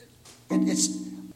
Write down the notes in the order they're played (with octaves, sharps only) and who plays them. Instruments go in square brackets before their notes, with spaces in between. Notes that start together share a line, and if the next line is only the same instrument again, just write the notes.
[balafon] F#3 B3 D4 D#4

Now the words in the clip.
it, it's